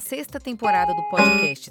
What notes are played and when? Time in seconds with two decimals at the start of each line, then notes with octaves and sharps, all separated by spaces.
0.64 G#4
1.18 G3 G#3 C#4 D#7